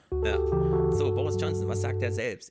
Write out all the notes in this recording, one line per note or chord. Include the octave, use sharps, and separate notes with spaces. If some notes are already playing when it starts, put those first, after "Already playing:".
D2 F#4
A4
G4
C#3 E3 G4
F#4 A4
G2
F#3
G2